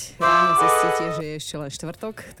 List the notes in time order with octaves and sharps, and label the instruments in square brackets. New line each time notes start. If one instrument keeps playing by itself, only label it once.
[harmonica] F3 C5 [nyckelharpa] E5 [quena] D6
[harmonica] G#4 B4 F#5 [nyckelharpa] A4 D#5